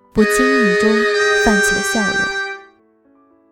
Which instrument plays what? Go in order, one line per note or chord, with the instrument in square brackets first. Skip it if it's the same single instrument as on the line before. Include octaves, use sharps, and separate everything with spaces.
[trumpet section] B3 [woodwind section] G#4 [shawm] D#5
[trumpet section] G3 G5 [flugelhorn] G4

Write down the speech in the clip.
不经意中泛起了笑容。